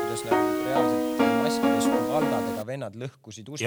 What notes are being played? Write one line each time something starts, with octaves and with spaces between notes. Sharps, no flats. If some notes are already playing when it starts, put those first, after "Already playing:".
Already playing: F4 G#4
D#4 F#4
B3 D#4
A#3 C#4
A#3 C#4
C#4
B3 D#4
A#3 C#4